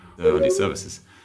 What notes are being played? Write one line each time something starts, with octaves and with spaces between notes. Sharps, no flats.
A#4
F#4
C#5
F#4
G4